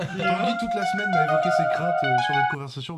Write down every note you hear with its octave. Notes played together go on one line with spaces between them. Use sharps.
F5
F#5
F#5
F5
D#5
F5
F#5
G#5
F#5